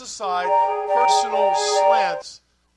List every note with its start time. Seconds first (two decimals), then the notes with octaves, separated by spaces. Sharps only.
0.22 G#4
0.44 D5 G5 A#5
0.65 G#4
0.86 D5 G5 A#5
1.08 G#4
1.29 D5 G5 A#5
1.50 G#4
1.71 D5 G5 A#5
1.93 C5